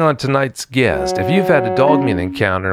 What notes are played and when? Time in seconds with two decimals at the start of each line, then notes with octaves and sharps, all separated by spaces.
0.92 F#3
1.88 C#4